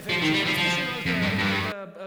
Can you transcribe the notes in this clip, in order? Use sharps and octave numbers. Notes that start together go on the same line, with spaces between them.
F3
D#3
G3
F3
F3
F2
G2
G2